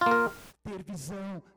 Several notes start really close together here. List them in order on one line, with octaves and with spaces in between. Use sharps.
F4 A#3 A#4